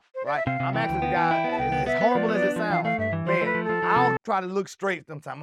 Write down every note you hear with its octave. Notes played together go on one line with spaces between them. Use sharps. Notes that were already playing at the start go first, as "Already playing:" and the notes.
C5
D5
E5
C3 F5
C3
E3 G5
D2
B3
E3
E4
B3
A5
C2 G5
B3
B3 E5
B3
C5
F3 D5
B3
D5
D4
F3
E3 F5
A3 F5
G2 E5
E3
F3 C5
A3 B4
F3
A4
F3
F3
C3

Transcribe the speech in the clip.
right? I'm actually the guy, as horrible as it sounds, man, I'll try to look straight sometimes.